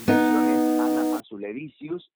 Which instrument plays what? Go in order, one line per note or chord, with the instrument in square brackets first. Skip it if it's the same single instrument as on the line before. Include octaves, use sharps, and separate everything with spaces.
[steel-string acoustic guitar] B3 D#4